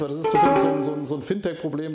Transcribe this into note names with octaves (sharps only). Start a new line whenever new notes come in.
A4
G#4
C#4
G4